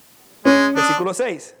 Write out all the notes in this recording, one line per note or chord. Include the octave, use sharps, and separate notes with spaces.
G#3 C#4
D4 D#6